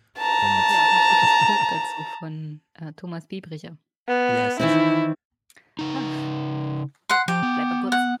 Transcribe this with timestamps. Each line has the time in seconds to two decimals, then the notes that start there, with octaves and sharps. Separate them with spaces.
0.18 A5 A#5
4.08 B3
4.59 D#3 E3 C4 E4
5.79 C#3 D#4
7.09 F#5 C6
7.28 F3 G4
7.43 B3
7.92 F#5